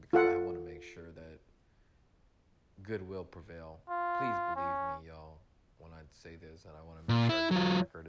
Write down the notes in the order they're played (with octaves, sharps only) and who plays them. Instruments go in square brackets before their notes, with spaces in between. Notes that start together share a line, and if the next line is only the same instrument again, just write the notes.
[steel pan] F4 A4 F#5
[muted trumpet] F4
C#4
[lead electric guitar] A#2
E4
F#3 F4